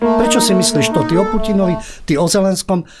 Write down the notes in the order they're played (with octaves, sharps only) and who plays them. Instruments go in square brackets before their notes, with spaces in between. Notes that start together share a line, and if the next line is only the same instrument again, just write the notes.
[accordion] A3 [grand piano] A#3
[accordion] D#4
A3
A3
D#4
A4
A3
A3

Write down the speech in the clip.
Prečo si myslíš to, ty o Putinovi, ty o Zelenskom?